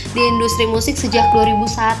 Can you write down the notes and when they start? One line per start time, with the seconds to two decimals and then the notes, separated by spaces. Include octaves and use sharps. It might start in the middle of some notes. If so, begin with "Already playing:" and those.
0.18 C6
1.13 G#5